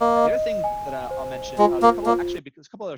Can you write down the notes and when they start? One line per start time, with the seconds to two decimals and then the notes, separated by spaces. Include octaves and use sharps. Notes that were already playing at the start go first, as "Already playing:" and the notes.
Already playing: A#3 D#5
0.17 D#5
0.64 G#5
1.11 C5
1.58 G#3 F4
1.82 A#3
2.06 A#3 F4